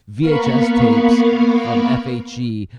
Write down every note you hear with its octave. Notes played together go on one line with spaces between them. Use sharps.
A#3 B3 A#4 F5 B5 C#6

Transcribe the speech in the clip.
VHS tapes from FHE